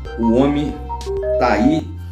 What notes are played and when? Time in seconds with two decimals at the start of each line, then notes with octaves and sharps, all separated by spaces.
0.06 A#4
0.23 A#5
0.40 F#5
0.56 A#4
0.73 A#4
0.89 A#5
1.06 G4
1.23 D#5
1.39 A#4
1.56 F#5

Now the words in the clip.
O homem tá aí